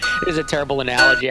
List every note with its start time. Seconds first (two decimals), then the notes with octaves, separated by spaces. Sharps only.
0.02 D#6 F#6
0.97 E4 C#5 D#5 F#6